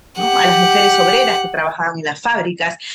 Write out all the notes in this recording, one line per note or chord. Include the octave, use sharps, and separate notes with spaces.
G4 F#5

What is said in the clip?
¿no? a las mujeres obreras que trabajaban en las fábricas,